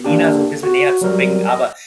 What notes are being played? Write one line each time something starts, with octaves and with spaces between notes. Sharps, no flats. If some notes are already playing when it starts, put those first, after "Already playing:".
A#3 D4 G4
F#4
F#3 G3 A#4
D#5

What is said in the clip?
Nina so ein bisschen näher zu bringen. Aber